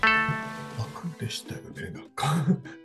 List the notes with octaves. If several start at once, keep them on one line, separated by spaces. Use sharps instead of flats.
A3 A4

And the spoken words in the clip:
楽でしたよねなんか。